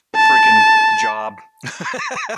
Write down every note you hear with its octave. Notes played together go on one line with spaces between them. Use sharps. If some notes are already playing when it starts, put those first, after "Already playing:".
A5